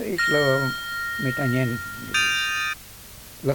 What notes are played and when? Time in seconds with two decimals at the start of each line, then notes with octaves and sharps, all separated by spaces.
0.18 F6 A#6
2.14 D#6 G6 A6 D7 D#7 F7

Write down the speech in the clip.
איש לא מתעניין, לא